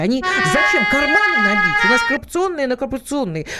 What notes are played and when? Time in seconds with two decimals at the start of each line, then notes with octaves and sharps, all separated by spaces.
0.22 F#4
0.30 G4
0.38 F#4
0.54 G#4
1.79 A#4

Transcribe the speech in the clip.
Они зачем карманы набить? У нас коррупционные на коррупционные.